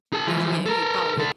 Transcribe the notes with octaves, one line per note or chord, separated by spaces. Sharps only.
G#4 A5
E3 F3
A4 A#4
D2 A4